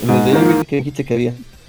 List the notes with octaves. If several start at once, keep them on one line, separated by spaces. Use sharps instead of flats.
G#2
D#3 A#3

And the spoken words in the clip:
Los delivery que dijiste que había.